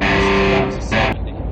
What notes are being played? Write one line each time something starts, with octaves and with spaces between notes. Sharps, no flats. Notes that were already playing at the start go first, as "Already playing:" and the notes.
G2 C3
A2 C3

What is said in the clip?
This is a box of 70.